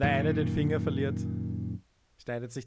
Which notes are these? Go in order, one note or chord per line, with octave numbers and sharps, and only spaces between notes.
F#2 A#2 D#3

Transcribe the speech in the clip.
der eine den Finger verliert, schneidet sich